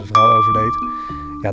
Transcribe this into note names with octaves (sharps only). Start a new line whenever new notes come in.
D6